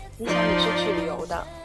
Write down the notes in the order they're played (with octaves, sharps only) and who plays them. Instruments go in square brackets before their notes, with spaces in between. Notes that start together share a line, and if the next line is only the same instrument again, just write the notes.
[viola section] F3 D#4 D5 C6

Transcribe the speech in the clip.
你想你是去旅游的，